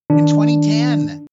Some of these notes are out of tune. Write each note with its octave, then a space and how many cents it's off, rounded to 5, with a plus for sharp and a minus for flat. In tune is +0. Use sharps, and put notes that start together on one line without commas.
D#3 +0 D4 +0